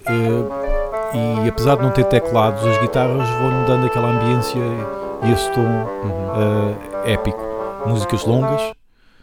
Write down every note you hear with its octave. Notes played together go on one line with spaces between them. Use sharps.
F3 F5
C#3
C#3
D5
C#3
A3
D3
A3
A3
G3
G3
E3
C#3
A3 C#5
E2
A#4
A3
A4
E2
F2
E3
F2
G3
C#2
C#3
G3
C#2
A3 G4
E3
A3
G2
E3
A3
G2
G2
G3
A2
A2
G3
C#3
F3
D2
A3